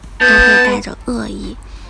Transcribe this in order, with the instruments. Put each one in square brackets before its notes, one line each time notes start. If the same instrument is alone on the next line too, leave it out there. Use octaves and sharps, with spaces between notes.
[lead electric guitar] B3 [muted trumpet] A5 [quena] G6